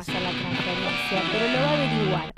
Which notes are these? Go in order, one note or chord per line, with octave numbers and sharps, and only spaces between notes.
C#3 B3
C3 B3
A3 D5
E3 E4
F#4 E5
D#2